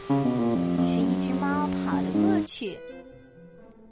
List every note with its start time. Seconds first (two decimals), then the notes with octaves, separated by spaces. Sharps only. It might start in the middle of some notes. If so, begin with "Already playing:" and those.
0.09 C#3
0.24 B2
0.39 A#2
0.55 F2
0.77 F2
1.00 F#2
1.91 F#2
2.14 G#2